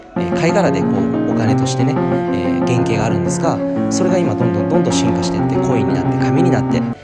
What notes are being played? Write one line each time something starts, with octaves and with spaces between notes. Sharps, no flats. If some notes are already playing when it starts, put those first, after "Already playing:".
F3
F3
F3
C#3
A#2
A#2
D#4
A#2
C3
C4
C3
F3
F3
C4
C4
F3
C#2
C#2
F3
F3
C#4
C#4
A2
C#4
F3
F3
F3
C#4
F3
F#2
F3
F#2
C3
F#3
C3
C#2
C3
C3
C3
C3
A#2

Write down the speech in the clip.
え貝殻でこうお金としてね、えー、原型があるんですがそれが今どんどんどんどん進化していってコインになって紙になって、